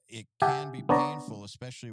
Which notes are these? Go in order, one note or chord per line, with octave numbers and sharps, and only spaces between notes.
G4 E5 F#5 G#5 A5
B3 D4 C#5 A5 A#5